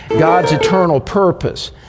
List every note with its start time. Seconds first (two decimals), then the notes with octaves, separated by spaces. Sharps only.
0.10 E4 A4
0.27 A#4 D5
0.44 A#4 C5
0.61 A4 A#4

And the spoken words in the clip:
God's eternal purpose.